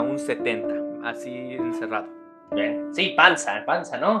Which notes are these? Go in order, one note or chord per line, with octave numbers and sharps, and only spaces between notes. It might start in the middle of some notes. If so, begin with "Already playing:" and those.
Already playing: D4
F4
D4
E4
D4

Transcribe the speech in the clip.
un 70, así encerrado. Bien, sí, panza, panza, ¿no?